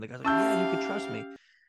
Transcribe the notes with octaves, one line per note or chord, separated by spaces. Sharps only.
G#2 C#4 E4 G4 F5 A5 E6 G6